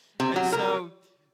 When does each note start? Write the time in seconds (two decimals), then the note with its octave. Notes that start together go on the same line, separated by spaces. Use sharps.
0.20 C3
0.36 F#3
0.52 A#4